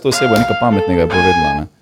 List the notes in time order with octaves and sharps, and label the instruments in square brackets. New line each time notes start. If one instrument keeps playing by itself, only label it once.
[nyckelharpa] F5
A4
G#5